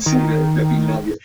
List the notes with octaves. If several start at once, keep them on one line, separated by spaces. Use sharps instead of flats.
D#3